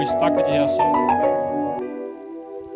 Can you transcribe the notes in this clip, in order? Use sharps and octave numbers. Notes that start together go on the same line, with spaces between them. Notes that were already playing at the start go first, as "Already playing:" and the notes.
Already playing: G#5
E5
D#5
C#5
E5
E5
A5
B5
G#5
D#5
C#5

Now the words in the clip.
estaca de reação?